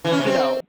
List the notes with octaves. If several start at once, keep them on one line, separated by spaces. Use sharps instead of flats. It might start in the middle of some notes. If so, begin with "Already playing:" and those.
E3
C#4
C3
C4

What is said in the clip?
you know,